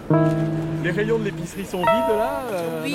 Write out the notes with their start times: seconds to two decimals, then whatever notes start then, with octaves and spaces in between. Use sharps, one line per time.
0.10 D#3 E4
1.83 E5 A#5